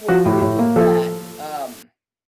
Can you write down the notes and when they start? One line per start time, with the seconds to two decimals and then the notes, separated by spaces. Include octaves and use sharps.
0.08 F3 F#4
0.25 A2
0.31 G4
0.42 A2
0.59 A#3
0.76 F3 A4